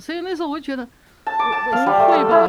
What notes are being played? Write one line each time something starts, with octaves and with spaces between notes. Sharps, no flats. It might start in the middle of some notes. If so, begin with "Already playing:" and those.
A5
D6
A5
F5
G3
A3
A4
E4